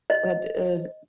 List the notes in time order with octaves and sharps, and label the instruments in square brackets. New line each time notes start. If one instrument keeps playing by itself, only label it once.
[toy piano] D#5